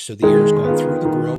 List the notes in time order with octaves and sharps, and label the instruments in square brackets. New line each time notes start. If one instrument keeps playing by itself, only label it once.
[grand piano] D#3 [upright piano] G#3
[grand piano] B3 F4
D#3